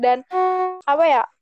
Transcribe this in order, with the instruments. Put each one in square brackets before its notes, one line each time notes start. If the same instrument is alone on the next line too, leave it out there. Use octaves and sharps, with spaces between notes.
[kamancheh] F#4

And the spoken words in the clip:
Dan apa ya